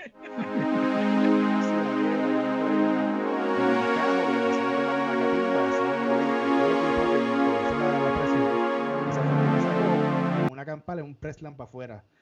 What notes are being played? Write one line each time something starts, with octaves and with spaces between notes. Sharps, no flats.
G#3 C4 D#4
A#3 C#4 F#4 A#4 C#5
A#3 C#4 F4 G#4 C#5
D3 F3 A3 C4